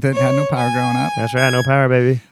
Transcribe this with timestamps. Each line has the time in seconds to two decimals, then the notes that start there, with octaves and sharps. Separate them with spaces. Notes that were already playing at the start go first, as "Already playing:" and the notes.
0.14 C#5
0.57 G#5
1.37 G#6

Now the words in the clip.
That had no power growing up. That's right. No power, baby.